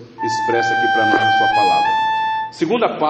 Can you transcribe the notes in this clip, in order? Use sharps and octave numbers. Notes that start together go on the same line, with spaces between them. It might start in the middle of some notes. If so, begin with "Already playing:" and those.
A5
G5
G5
G#5
A5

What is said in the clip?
expressa aqui para nós na sua palavra. Segunda,